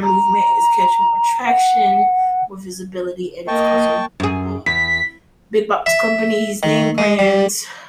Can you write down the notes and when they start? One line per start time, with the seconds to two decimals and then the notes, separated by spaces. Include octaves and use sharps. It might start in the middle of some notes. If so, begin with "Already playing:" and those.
0.03 A#5
1.46 F#5
3.48 A#3 D#5 G5 A5 C#6
4.20 F#2 G#4
4.66 E2 B6
5.86 E5
6.63 D#3
6.98 G#3
7.19 G3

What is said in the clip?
movement is catching more traction, more visibility, and it's causing um, big box companies, name brands,